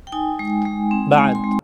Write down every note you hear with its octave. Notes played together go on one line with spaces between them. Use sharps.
G5
D#4 G#5
G#3
G#3
C4
G#3 G#5
C6
G#3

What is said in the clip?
بعد